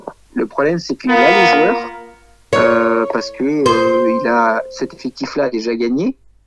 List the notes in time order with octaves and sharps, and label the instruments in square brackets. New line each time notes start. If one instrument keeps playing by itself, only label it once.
[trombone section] A#3 F4 A#4 [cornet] B3
[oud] C#5
C5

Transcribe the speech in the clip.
le problème, c'est qu'il a les joueurs euh, parce que euh, il a cet effectif-là déjà gagné.